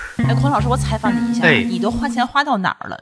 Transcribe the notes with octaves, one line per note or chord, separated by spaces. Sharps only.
C3 A#3
C#2
A#3 B3